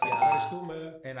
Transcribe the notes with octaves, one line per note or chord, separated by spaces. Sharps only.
A5
A#5
G5
A#5